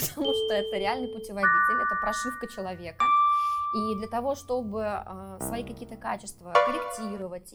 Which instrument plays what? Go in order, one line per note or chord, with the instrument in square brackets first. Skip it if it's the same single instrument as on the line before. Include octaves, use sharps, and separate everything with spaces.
[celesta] A4 G7
D6 F#6 A6 A#6
[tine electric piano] D6
[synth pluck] C2
B4 D5 F5 C#6